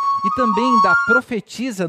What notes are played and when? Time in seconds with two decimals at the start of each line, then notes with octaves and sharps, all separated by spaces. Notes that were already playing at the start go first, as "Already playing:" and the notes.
Already playing: C#6
0.30 D#6
0.42 C#6
0.52 A#5
0.63 C#6
0.88 F6